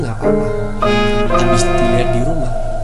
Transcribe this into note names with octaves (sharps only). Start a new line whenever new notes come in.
D3 G#3 A4
A#2 G#3 G#4 D#5 D#6
F#3 F4 C5 E5 D#6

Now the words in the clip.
nggak apa-apa. Abis dilihat di rumah